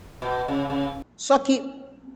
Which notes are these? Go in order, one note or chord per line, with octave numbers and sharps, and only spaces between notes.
B2
C#3
C#3